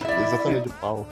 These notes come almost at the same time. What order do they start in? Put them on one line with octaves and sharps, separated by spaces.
E4 E5 D5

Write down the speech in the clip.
Exatamente de pau.